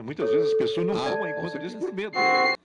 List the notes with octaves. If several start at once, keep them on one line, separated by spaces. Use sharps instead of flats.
A4 C#5
D5 A5
C4 F#4 C7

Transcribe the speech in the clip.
Muitas vezes as pessoas não ah, vão a encontro disso por medo.